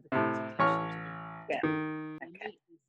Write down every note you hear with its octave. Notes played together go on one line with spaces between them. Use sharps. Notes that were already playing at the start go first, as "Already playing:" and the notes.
A2 C3
A1 C#5 C#6 F6
D#3